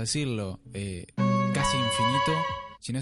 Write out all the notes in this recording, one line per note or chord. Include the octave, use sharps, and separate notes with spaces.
B2 G3 C#5
G2 C#5 B5